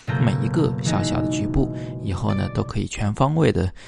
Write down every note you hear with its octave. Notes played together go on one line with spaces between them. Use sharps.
F#1 B2 A3 A#3 A#5 G6
E3 G#3 D#4
D5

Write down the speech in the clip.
每一个小小的局部，以后呢都可以全方位的